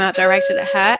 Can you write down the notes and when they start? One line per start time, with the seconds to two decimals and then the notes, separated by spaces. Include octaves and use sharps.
0.14 C#5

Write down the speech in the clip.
out directed at her.